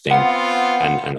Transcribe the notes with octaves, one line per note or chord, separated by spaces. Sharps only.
B3 C4 F4 F#5